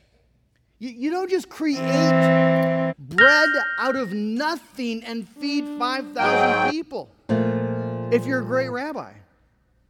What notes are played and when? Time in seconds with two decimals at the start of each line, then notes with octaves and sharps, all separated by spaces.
1.77 E3 C4
3.18 F6 G6 A#6
5.38 D4
6.19 G#2 F#3 G#4 D#5 G5
7.29 A#2 F3 A3